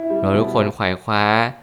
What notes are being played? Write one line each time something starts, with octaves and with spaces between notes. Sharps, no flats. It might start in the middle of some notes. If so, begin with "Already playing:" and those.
Already playing: E4
G3
B2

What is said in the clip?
เราทุกคนไขว่คว้า